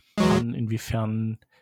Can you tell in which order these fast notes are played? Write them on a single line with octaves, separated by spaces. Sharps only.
G#3 F#3 E2